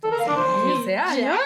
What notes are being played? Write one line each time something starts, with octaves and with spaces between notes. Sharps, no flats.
A4
A#4
F5
D4
C5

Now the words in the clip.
todas Ay, 15 ya. años,